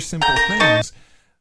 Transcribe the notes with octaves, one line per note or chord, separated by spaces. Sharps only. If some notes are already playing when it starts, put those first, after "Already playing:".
A#5 G6
A#4
D#4 A5 C#6